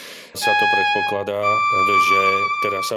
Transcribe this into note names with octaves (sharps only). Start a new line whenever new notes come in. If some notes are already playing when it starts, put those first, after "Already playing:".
G#5
D6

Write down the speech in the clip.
sa to predpokladá, že teraz sa